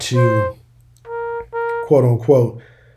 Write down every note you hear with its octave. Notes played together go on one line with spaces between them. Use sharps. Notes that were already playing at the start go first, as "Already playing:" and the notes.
C5
A#4
A#4